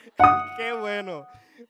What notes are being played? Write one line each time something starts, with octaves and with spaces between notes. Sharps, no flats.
F#5 D#6